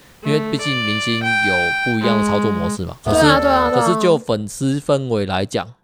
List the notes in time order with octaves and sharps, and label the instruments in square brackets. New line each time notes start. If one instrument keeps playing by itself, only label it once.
[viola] A3
D5
G5
G#3
[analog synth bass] D#2 [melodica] A3 B3
[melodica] A4 [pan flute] D5